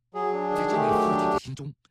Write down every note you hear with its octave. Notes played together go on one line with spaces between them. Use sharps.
F#3 G#4
D4
D#3
A3 G4
F#3
D4